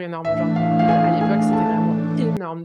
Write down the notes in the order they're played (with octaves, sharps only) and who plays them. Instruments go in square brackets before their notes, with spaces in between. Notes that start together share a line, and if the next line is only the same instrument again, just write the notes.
[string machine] A2 E3 A3 D4 [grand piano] E5
[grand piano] F5
F5
G#4 G#5
G#4 G#5
A4 A5